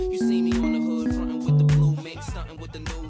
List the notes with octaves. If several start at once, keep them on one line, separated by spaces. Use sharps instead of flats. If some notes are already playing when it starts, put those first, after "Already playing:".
Already playing: F#4
A#3
D#4
B3
D3